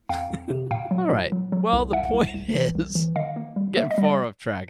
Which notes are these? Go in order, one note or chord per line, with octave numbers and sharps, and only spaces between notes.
F2 F5 G5
F2
C3
A#2 F5 G5
F#3
A#2
F#3
F#3
C2
C2 E5 F#5
C2
C2
E3
C2
E3
D#3 D#5 F5
A#3
G3
A#3 E5
D#5
G3
D5